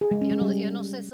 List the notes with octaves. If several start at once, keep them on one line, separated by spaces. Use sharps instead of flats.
G#4
G#3
C#4
G#3
G3